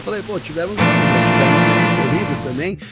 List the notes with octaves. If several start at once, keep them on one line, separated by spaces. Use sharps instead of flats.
A#2 E3 F3 A3 D4 F4